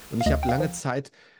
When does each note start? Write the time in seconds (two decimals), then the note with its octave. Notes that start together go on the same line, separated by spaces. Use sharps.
0.21 F5
0.26 D2 D#5
0.43 G5
0.49 F5
0.60 F3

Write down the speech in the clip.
Und ich habe lange Zeit